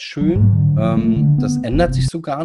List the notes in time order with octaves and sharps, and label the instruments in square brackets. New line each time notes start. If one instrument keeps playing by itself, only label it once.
[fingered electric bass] F#3
G#2
D3
F3
A3
D3
B3
F#1
C3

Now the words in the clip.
schön. Ähm, das ändert sich sogar